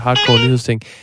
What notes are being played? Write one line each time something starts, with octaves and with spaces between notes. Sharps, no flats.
G#4
B4
A#4